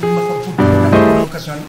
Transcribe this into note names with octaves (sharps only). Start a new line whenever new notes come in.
G#4
G2 B2 D5
G3 A3 E4 G#4 C5 D#5